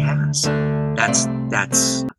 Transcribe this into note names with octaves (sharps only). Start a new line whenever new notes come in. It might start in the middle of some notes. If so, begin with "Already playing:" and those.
Already playing: D2 D3 A3
D2 D3 A3 D4
F5
C2 C3 A3 C4 D5
C2 C3 A3 C4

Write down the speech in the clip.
has. That's that's